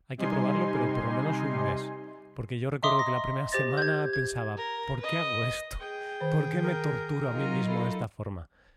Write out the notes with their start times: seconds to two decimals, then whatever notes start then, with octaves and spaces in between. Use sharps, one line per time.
0.18 C3 G3 D#4 G#5 C6 C7
2.83 D#5 E5 A#5 C6 D6 D#6
2.99 A#6
3.52 G4 C5 A6 A#6
3.78 G6 G#6
4.13 G#6
4.57 A#4
5.00 B4 D#5
5.80 G#4 G5
6.21 D#3 C5
6.63 A#4
7.31 F#3 D#4 F4
7.66 E4 A4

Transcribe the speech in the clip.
Hay que probarlo, pero por lo menos un mes. Porque yo recuerdo que la primera semana pensaba, ¿por qué hago esto? ¿Por qué me torturo a mí mismo de esta forma?